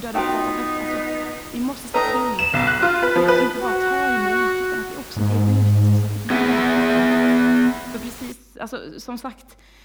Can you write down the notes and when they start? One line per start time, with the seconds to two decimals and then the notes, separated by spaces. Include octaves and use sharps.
0.15 B3 D#4 F4 F#4 G5
1.94 A2 A3 D4 A4 B4 D#5 A#5
2.39 E7
2.54 B1
2.67 F#6
2.82 F4
3.03 B4
3.16 F3
3.28 B4
3.62 F#4
5.17 G#2
6.30 B3 G#4 B4 E5 F#5 G#5